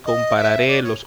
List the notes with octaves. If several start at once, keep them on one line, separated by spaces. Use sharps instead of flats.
D#5
F5
E5
D5
C#5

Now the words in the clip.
compararé los